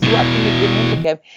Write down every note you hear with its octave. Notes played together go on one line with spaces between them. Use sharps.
B2 E3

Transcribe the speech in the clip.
So hat die mit ihrem Hund gekämpft.